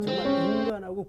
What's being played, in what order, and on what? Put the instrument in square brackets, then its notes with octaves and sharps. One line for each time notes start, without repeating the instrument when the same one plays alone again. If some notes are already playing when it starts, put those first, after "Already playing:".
Already playing: [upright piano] G#3
[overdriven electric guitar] C4
[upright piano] C#4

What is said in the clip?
정말 인간하고